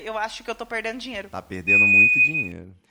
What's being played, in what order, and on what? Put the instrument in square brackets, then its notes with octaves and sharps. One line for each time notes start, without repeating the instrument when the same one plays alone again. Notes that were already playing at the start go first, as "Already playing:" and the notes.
[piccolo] D#7